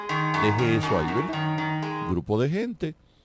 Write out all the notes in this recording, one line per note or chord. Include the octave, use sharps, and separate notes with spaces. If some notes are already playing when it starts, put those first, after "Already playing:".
Already playing: G#3
D#3
F#2
D#3
F#2
F#2
D#3
D#3
G#3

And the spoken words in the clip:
Deje eso ahí, ¿verdad? Grupo de gente